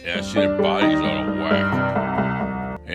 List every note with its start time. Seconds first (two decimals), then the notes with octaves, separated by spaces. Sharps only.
0.14 G2
0.36 G2 D4
0.59 G3
0.81 D#3 D#4
1.04 G2
1.27 G2
1.51 G2
1.73 C3
1.95 C2
2.18 C2
2.40 C2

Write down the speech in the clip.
and I see their bodies out of whack. And